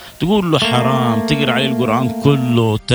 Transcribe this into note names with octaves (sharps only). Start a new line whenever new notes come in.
A3 A#3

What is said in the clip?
تقول له حرام تقرأ عليه القرآن كله